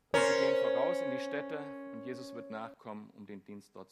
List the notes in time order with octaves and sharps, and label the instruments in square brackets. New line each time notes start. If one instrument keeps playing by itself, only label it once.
[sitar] C#4 [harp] A#4 C5